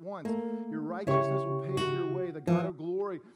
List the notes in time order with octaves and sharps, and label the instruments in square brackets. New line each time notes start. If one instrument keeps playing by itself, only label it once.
[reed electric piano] A3 [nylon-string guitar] A#3
[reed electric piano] C#3 G4 C#6 [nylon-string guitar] E4 C#5
[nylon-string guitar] F#4
[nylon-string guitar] E3 [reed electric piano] F3